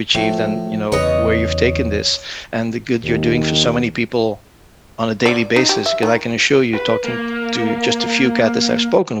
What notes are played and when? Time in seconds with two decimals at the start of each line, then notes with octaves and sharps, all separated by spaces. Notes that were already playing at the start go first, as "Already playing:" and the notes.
0.15 A2 F3
0.92 E2 C#3 B4 C#5 D#5
3.03 D#2 D#3
5.26 D5
5.56 D#4
5.69 G4
5.86 E5
6.03 D#3
6.75 B4
7.04 A#3